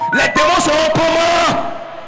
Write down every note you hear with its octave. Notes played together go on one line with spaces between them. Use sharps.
A#5
F#6
B6
C6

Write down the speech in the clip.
Les démons seront comment